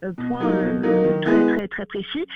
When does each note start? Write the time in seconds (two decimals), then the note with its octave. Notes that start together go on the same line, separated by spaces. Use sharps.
0.18 B2
0.40 F#3 A#3 D#4
0.61 B2
0.83 F#3 A#3 D#4
1.04 D#3
1.25 G#3 B3 E4